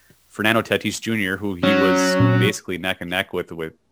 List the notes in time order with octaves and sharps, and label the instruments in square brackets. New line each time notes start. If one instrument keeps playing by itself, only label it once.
[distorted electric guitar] F#3 [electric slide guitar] C#4
[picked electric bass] A#2 C4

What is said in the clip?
Fernando Tatis Jr., who he was basically neck and neck with, with